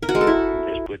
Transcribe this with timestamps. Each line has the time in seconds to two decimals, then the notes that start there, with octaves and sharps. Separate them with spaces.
0.02 A#4
0.09 F#4
0.15 G#3
0.21 A4
0.27 E4